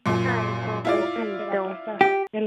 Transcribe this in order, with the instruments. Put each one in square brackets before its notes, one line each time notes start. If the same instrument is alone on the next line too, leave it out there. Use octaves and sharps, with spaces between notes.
[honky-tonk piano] F#2 A#2
E4 F4 D5
[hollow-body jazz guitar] G4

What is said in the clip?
pasa Ay, en las drogas, se la pasa en